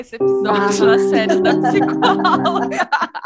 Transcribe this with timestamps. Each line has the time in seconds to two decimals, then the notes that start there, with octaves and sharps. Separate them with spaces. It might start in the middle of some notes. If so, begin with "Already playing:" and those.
0.20 C3 G4
0.50 G3 G#4
0.82 C3 G4
1.11 G3
1.27 F#4
1.42 D#3
1.73 C3 D#4
2.04 G3
2.34 C3